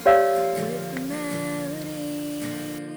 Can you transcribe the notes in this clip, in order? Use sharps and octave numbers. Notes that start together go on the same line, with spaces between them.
G4 C#5 D5 F5 E6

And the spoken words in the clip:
with a melody.